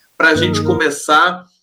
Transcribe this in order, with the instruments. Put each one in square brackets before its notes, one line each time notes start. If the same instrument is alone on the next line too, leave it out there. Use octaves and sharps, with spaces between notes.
[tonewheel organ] G2 D#3 A#3 D#4 [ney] B4
[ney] A#4
G#4
A#4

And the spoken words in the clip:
para a gente começar